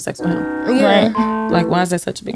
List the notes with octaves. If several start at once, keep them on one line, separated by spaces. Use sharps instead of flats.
B2 C#4 D#4
A3 A5 C6
E4 B4